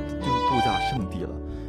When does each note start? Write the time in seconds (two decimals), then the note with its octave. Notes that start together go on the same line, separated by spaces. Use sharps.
0.23 B4
0.53 G5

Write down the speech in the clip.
度度假胜地了。